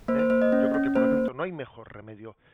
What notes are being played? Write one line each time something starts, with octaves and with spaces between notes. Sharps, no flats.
A#3 C5
C5
A#3 C5
D#5
C#4
C#4
A#3 C5